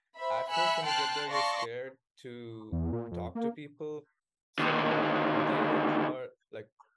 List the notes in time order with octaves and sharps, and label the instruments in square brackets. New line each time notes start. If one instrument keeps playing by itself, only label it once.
[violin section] C5 E5 B5
E5 G#5 B5 E6 F#6 C#7
G5 A5 C6 F6 F#6
D5 F5 A5 C6 C#6 A#6
[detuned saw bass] E2
A#2
F2
A#3
[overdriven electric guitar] D2 D#3